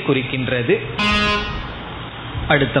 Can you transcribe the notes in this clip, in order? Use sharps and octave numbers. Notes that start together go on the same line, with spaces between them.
G#3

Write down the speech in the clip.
குறிக்கின்றது அடுத்த